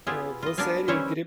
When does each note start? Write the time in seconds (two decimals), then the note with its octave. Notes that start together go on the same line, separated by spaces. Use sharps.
0.07 B3 E4 F4 G4 G#4
0.42 F4 D#5
0.58 B3 D4 A#4 D5 F5 G#5
0.88 E3 G3 C#4 E4 C5 C#5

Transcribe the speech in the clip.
v seriji, gre